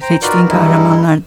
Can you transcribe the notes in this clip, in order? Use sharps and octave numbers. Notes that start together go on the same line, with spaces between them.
C5 G5 A#5
D#4 F4 F#4 A#4 B4 D5
G2 G3 G#3 D#4 E4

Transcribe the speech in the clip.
Seçtiğin kahramanlar